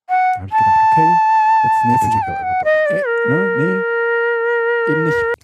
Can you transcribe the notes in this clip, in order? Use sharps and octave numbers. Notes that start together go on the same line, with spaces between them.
F#5
A5
G5
F#5
D#5
D5
A#4